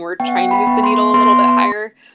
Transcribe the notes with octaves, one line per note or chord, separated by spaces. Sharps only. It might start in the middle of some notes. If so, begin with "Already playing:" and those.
B3 G5
F#5
G5
B5
B3
C6
B3 C6